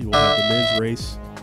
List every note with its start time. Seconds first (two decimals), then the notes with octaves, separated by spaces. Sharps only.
0.13 D3 E5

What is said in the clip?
You will have the men's race